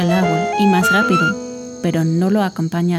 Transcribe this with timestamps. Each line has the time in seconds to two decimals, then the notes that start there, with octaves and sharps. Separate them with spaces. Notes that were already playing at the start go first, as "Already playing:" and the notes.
Already playing: F3
0.09 E5
0.22 G#3 F5
0.53 G#5
0.82 A3 F6
1.01 B3
1.10 E6
1.20 F6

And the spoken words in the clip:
el árbol y más rápido, pero no lo acompaña